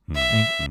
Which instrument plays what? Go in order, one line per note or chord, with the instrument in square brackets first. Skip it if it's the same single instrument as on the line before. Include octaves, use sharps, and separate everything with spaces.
[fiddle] E5